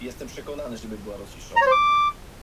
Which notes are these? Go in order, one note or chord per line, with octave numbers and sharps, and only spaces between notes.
A#5
C#5
C5
D6